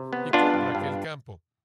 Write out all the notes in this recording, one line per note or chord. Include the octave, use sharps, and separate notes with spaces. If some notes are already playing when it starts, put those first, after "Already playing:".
Already playing: C3
B3
B3 D4 F4
G2
G2